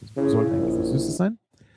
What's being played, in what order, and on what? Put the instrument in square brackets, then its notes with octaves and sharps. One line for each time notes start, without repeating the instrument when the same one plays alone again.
[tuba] C#3 [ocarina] E4
[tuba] A#1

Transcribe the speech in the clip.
sollte eigentlich was Süßes sein.